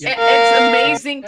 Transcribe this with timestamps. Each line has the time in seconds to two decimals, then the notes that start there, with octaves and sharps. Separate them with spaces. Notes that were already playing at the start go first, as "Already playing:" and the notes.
0.18 A#4 F5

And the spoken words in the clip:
Yeah. It's amazing Yeah.